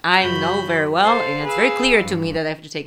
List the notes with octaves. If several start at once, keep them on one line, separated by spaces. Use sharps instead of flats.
F#2 C#3 F#4 B5 G6
A4 C5 F5
G#4 B4 F5 E6
G2 F3